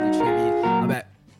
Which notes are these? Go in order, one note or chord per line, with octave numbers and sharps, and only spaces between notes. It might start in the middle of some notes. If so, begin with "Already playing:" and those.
Already playing: D#4 F#4
A#4
F4 G#4
A#2 F#3 F#4 A#4